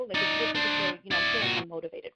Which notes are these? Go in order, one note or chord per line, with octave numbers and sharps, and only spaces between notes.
D#4 D5
D4 C5
E4 D5
A#2 F#4